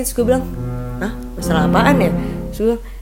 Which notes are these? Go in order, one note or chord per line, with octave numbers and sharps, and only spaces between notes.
F2
B2
C#2 G#2 F3 G#3 A#3 C4